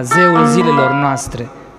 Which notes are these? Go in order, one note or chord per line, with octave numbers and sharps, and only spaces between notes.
A4
A#3
B5
F5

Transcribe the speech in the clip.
zeul zilelor noastre,